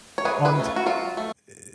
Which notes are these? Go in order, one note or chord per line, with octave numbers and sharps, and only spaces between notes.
C#5
F#3 G#4 B4
G#4 B4
A3 C#4
F4
F#4
F#3 F4
A3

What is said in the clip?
Und äh,